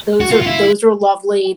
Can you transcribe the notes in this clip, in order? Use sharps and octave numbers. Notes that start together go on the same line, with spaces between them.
F#4
F4
F4
E4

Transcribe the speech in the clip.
Those are those are lovely.